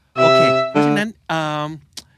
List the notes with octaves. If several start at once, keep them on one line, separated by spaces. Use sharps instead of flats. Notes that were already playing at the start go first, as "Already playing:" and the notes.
C3 E5
D3